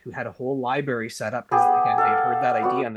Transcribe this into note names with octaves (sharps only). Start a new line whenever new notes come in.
B3 G4 G#4
A4 F5
B3 F#4 D5